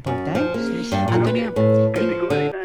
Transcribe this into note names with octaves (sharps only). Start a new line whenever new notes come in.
F#2
F3
A#3
G2
A#2
B4
A2
F3
D3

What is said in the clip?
poeta. ¿eh? Antonio, que, que dime- Tico Medina